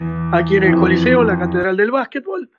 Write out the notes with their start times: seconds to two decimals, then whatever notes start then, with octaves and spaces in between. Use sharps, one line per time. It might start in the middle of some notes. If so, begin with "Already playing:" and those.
Already playing: E2 E3
0.64 F2 E3